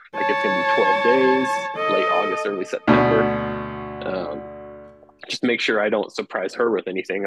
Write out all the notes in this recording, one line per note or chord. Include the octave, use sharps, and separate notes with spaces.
C#5 A5
A4 D#5
D2 B2